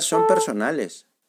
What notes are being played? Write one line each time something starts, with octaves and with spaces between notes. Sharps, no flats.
A4